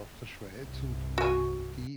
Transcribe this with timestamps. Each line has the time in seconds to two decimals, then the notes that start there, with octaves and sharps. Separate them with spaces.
0.63 C2 G2
1.18 F#4 G#5